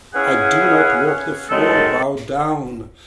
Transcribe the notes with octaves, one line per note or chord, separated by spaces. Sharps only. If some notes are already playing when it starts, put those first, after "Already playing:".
B3 C#4 E4 G#4 F5 F#5
F#2 D#3 G#3 A3 A4